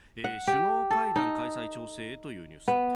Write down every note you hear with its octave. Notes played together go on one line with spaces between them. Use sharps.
F#5
G4
A4
D#4
B3